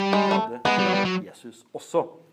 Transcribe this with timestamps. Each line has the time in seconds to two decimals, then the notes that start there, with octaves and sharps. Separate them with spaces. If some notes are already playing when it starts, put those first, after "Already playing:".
Already playing: G3
0.13 G#3
0.31 A3
0.65 G#3 B3
0.78 G3
0.85 F#3
0.92 G3
1.05 F#3